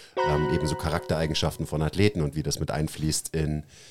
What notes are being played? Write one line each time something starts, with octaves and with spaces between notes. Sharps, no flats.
F#4 C5 A#5 B5 F#6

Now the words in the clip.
ähm, eben so Charaktereigenschaften von Athleten und wie das mit einfließt in